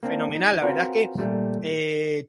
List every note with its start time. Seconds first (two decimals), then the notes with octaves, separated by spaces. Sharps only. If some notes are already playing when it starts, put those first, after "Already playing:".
0.03 A#3 C4 D4
0.35 D#4
0.62 C4 C#4 F4 F#4 A#4 B4
1.18 A#2 G3 A3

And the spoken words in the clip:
fenomenal, la verdad es que eh,